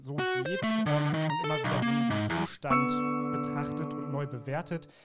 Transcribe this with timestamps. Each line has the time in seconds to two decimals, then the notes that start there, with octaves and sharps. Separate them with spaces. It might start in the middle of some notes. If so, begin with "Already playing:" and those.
0.19 F#4
0.46 C5
0.63 A3
0.86 D3
1.13 D#3
1.30 A#5
1.44 A4
1.64 B1
1.82 A#3
2.10 G#2
2.30 E2
2.70 D3 B3 C#6 E6 C#7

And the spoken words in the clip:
so geht ähm, und immer wieder den, den Zustand betrachtet und neu bewertet.